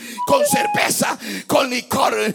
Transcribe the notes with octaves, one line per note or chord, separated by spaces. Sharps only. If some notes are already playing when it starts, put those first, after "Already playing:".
B5
B5
D5
G#5